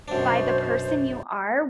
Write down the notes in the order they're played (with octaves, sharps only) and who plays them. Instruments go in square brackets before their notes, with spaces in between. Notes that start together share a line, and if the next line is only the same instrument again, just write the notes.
[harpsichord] F#2 D4 [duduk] B2 [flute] C5